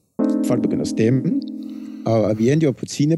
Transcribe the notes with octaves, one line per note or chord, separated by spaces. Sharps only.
A3 C4 D4 D#4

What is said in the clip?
folk begyndte at stemme. Og, og vi endte jo på 10.